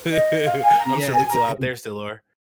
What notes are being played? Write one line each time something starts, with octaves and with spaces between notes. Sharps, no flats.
D#5
F5
G#5
A#5
G#5
A#5